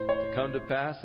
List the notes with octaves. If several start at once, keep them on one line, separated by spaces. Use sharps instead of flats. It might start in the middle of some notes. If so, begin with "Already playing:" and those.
Already playing: A2 C5
C#5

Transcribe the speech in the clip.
to come to pass